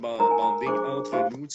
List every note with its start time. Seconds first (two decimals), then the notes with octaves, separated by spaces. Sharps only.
0.19 D#4 A#4 A#5
0.31 G#5
0.42 A#5
0.66 D4 G#4 C5 D6
1.12 D#4 G4 C5 F5